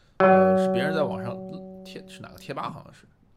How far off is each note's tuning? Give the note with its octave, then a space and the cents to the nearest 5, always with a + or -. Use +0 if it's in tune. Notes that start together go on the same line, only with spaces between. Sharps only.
F#3 +30